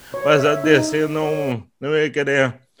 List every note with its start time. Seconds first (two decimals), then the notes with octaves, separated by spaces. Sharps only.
0.14 C#5
0.39 E5
0.64 D#4
1.22 C#5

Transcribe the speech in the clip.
mas a DC não, não ia querer